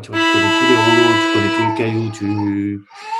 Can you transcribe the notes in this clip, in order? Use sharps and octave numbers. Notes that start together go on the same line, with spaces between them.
E4 B5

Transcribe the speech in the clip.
Tu vois, tu connais tous les rouleaux, tu connais tous les cailloux. Tu,